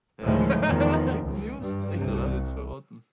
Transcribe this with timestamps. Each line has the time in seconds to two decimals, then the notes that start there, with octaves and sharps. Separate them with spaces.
0.24 D2 A2 D#3 F3 G#3
0.65 E2 D#3 F3
1.24 C#2
1.60 G2
1.99 C2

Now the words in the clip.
Ja? Gibt's News? soll Echt, ich dir oder? jetzt verraten?